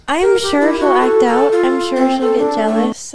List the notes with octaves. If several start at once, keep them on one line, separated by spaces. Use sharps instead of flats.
A#4
G4
E4
F#4
A4
A4
F4
C4
A4
D4
A3